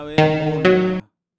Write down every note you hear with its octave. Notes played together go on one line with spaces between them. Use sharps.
D#3
F#3